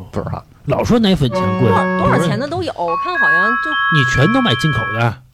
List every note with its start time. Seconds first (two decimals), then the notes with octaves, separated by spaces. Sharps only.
1.32 F#3 C#5
2.88 C#6
3.15 G#6
3.43 E6
3.72 G7
4.15 D7
4.45 G7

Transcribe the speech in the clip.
不知道，老说奶粉钱贵，多少多少钱？的都有，我看好像就你全都买进口的，